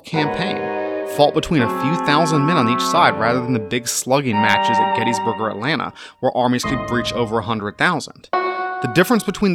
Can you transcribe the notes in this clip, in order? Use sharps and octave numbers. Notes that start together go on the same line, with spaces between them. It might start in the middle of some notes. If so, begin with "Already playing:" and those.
G#2 G4 A#4 B4 C#5 D#5 F#5 A#5
F#3 A3 C4 G#4 D6
F2 D3
G3 A#5
G#1 C#2 A2 D#5 C6
F#4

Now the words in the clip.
campaign, fought between a few thousand men on each side rather than the big slugging matches at Gettysburg or Atlanta, where armies could reach over a 100,000. The difference between